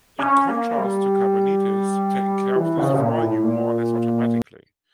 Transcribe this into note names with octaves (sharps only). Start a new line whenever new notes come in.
C#4
A#3
G3
E3
C#3
C#3
A#2
A2
A#2